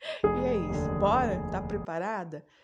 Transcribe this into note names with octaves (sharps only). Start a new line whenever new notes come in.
F1 G#4
D#2 D3